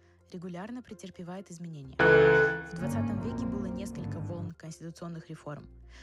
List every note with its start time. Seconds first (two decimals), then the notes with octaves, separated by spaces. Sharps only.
1.99 C#2 E3 A4 F#6
2.78 G1 G#2 D3 A#3 C#4
3.14 A#1 F#2 A#3 C4
3.92 G#1 G2 D3